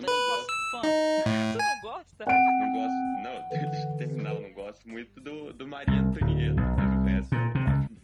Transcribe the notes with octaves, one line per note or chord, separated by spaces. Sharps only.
B4
E6
D#4
A2
G#5
C4 F#5 D7
D3 E3
C2
D1
B1
C2
A#2
C3
C#2